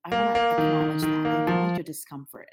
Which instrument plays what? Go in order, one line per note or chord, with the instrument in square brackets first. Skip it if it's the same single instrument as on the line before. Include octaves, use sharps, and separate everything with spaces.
[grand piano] A#3
A#3
D#3
D#3
D#3
A#3
F3